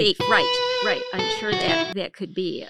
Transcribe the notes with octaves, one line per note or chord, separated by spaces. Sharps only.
B4
A4
F#4
E4